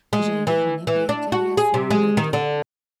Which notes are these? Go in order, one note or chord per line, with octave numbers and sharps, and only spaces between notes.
G#3
E3
E3
D4
F#4
G#4
C3
G#3
D#3
D3